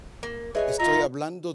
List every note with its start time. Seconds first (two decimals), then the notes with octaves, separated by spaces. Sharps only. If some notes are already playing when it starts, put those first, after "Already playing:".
0.23 A#3
0.55 G#4 B4 C#5 D#5 E5 G#5
0.80 F4 D#5 E5 A#5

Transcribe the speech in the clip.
Estoy hablando